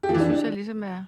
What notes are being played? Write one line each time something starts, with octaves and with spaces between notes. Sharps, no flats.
G4
F3
E3
D4